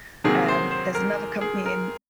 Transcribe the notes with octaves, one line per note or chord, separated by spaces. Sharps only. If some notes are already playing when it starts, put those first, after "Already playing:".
C3 D#3 F#3 A#3 G#4
C5
C5
A#4
G#4
A#4